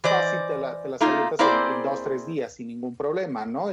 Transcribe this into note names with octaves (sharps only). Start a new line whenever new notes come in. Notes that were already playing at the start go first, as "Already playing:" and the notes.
E3 C5 D5 D#5
A3 A#3 D#4 F4
A#3 C4 E4 G#4 C5 D5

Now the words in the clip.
fácil te, la, te las avientas en, en, dos, tres días sin ningún problema, ¿no?